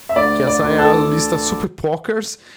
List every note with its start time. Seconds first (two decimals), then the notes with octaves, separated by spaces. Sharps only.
0.09 E5
0.16 D2 D5
0.47 D5
0.63 D2
0.79 A4 A5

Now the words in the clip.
Que essa é a lista Super Pokers.